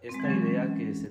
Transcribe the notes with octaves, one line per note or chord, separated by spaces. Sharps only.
C4
G#3
E3
F#3
C#4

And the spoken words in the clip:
esta idea que se